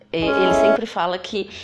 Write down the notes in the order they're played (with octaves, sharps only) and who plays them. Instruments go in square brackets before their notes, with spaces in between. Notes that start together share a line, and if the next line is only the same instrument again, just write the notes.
[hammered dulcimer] G#3 [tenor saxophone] C#4
[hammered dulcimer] B3 E4 A4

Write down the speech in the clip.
ele sempre fala que